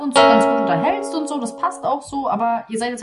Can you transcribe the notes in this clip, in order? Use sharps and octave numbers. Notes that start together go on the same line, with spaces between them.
C#4 A#4 E5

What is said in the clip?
und zu ganz gut unterhältst und so, das passt auch so, aber ihr seid jetzt